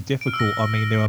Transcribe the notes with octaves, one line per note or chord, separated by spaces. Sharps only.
D7
F6
E6
A#6